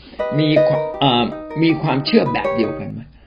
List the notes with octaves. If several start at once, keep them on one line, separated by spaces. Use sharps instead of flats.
G4 B4 D#5
D#4
D#4 B4 D#5
A#4
G4
D#4
D#4
A#4
G4
D#4
D#4
B4
G4 C#5
D#4